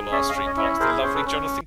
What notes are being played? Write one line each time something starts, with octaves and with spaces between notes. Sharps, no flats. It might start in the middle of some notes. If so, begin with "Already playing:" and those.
Already playing: G#4
C#4 D5 E5
D#5 F5
C#4
C#5 D#5
E4
C#5 D#5
G#4 A#4 C5
C#4 C5
A4 B4
C#4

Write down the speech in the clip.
last three parts the lovely Jonathan